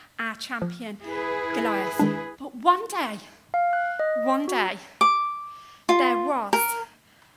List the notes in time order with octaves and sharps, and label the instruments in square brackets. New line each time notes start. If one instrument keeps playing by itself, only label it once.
[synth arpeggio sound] F3
[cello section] E4 G#4 B4
[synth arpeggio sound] F6 G#6
D#3 G#3 D4
[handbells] F5
F#6
D#5
F#4
[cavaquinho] D6
F4
A#4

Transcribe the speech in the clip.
our champion, Goliath. But one day, one day, there was